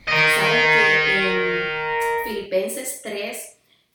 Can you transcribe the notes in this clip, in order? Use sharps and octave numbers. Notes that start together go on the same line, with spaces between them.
A#4 D#5